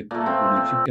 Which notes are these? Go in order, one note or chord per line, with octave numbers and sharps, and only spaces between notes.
A#2 A3 A#3
C4
C4